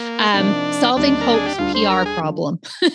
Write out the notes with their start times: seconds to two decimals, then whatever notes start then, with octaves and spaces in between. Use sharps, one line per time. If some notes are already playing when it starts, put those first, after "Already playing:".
Already playing: A#3
0.34 C3 F3 A#3 D4 D#4
0.96 D#2 D3 G3 C4 D4 D#4
1.21 A#4
1.34 G#4
1.46 G4
1.58 D2 D3 G3 D4 F4
1.75 C5
1.90 A#4
2.06 G#4
2.21 D3 F3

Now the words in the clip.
um, solving hope's pr problem.